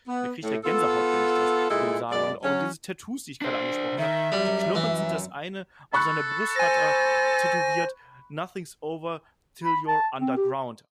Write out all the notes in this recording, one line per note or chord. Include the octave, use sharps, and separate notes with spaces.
B3
A2
B3 F4 A4
A#2 G#3 E4 G#4 A4
F#2 G#3 D5
F#3 C#4
D4 C5
D#3 E5
F#2 G3
E3
A4 B5 C#6 F#6
C5 G#5 A#6
B5
A5
C4
G4